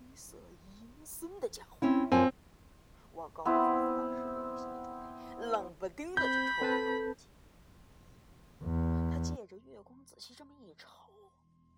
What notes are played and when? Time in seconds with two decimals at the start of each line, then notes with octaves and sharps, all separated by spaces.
1.82 C4 C#4 E4
2.12 F#2 F3 C4 G#5
3.45 B3 C4 E4
6.17 C4 B5 G6
6.62 C4 A4 B4 A5
8.63 E2